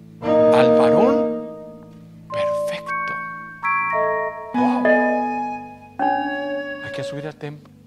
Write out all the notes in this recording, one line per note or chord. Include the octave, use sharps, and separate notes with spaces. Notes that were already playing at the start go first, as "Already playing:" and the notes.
A#3 D#4
D5 C6
C#6 G6 C#7
A#5 C#6 E6 G#6 B6 D7
A4 D#5 E5 A#5 C#6 A#6
B3 B4 G#5
A4 D5 D#5 G#5
C#4 D4 C#5